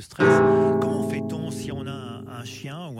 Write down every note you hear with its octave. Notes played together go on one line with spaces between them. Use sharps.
G#2 C3 E3 A3